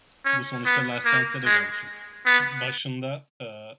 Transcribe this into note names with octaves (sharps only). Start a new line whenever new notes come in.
C#4
B3
A#3
G#3
B3